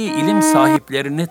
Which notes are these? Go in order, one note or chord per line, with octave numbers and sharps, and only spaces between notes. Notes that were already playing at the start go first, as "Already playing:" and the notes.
D#4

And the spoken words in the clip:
ilim sahiplerini